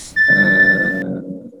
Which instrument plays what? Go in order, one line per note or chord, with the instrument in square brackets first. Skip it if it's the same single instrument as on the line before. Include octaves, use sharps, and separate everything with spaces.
[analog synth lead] A6